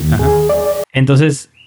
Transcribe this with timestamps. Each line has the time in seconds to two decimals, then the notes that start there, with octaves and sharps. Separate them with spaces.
0.01 D#2
0.19 G#4
0.49 D5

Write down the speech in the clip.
Ajá. Entonces,